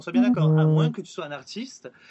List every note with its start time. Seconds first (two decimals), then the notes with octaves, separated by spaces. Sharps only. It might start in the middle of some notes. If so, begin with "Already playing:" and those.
0.14 B3
0.25 B3
0.37 D#3